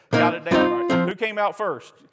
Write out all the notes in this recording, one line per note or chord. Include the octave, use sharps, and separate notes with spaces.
A#2 A#3 D#4
G2 G3 C4 D#4 F4
A#2 F3 C4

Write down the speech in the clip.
got it down right. Who came out first?